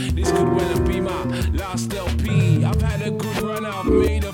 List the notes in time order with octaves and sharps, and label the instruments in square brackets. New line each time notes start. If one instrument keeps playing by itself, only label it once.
[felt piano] E2 F#3 F4 G4
[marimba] A2 D3 D#3 F#3
A#3 C#4 D#4 F#4 A4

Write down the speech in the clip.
This could well be my last LP I've had a good run I've made a